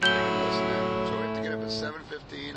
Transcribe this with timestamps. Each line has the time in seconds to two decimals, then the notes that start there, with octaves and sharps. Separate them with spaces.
0.03 A2 F#3 A3 C#4 E4 G6 G7